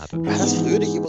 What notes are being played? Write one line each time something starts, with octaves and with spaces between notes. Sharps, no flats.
E3
G#2
B3
E3
G#3